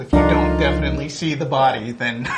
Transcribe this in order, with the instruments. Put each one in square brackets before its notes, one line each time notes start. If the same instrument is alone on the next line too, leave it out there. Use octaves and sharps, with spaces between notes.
[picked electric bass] C#2 F3 [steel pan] D4 [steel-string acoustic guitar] D#4 A#4 [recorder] F4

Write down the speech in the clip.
If you don't definitely see the body, then.